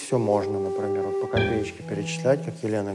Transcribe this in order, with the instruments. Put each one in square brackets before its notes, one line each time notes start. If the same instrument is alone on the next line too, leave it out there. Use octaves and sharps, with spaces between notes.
[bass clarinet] G4
[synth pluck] F2 G#2 G5
[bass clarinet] E3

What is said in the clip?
все можно, например, вот по копеечке перечислять, как Елена